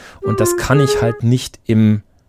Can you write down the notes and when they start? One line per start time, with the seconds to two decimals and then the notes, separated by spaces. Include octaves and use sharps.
0.22 G4
0.38 F4
0.72 G#4
0.87 G#4